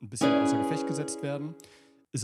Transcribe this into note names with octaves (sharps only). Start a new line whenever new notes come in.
C#4 E4 G#4 B4 D5